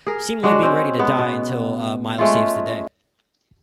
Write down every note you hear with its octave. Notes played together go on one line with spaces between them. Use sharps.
G#4 A#4
F#3 G#3 D4 F#4
C4 C#4
G#3 B3 F#5
B2
G#3 A3 C#4 F4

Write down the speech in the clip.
seemingly being ready to die until uh, Miles saves the day.